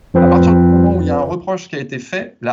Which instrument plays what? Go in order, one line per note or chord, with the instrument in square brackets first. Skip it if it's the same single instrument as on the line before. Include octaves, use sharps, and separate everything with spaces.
[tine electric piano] F2 F3 C4 B4